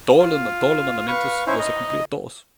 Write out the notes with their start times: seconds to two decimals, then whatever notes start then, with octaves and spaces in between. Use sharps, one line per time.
0.20 F4
1.08 B4 F5 C#6
1.47 C#4 D#4 E4 C5
1.59 D#5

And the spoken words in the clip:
Todos los, todos los mandamientos los he cumplido, todos.